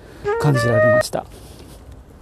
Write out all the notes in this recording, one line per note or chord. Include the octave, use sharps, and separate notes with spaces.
G#4
A#4
D5
D#5